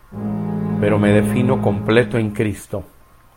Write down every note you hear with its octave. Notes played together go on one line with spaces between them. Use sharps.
A1 G#3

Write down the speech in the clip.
pero me defino completo en Cristo,